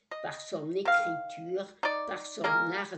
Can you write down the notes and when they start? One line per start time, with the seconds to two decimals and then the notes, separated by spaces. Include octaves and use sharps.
0.11 D#5
0.85 D#3 F5
1.83 D#4 D5
2.44 G#3 A#3 G#4 A#4